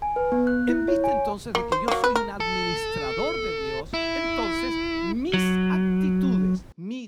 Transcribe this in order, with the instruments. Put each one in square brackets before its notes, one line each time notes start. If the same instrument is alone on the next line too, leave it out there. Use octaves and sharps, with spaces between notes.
[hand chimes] G#5
B4
B3
F#6
E4
C#5
G#5
[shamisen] A#3
C5
F#3 A#3
B4
A#4
[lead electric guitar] A4
E4
F#3